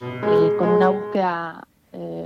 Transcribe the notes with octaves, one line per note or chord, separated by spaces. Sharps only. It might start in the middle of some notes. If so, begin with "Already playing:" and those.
Already playing: B2
G#3
G#3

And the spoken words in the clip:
Eh, con una búsqueda,